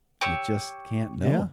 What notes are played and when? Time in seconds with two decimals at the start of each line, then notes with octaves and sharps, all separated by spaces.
0.21 G4 C#5 E6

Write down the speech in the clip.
you just can't know. Yeah.